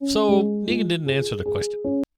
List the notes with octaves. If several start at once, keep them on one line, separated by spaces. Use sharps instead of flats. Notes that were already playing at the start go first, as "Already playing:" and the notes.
Already playing: C#4
G#3
F4
G#4
G#4
C#4